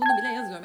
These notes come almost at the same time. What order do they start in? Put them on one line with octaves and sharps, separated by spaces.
A5 G#6 G5